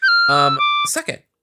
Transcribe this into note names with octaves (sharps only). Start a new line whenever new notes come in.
G6
F6
E6
D6